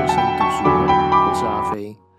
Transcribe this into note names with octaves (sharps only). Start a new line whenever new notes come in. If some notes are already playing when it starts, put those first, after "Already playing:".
Already playing: E2 D3 F#3 E5 F#5 G5
A5
G5 B5
A5 C#6
E2 D3 F#3 B5 D6
G5 B5
B5 D6